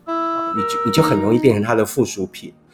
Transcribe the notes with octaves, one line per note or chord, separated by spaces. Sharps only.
E4 E6
A#4
D#4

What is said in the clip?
你就你就很容易变成他的附属品。